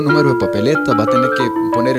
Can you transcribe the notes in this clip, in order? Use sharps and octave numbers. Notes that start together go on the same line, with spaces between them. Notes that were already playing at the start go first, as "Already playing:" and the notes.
Already playing: A4
F4 F6
F4
D5
B4
D4 F6
D4 E6
C5 D6
E6
A4 F6
G6
E4 B5
E4
D5 B5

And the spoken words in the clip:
número de papeletas, va a tener que poner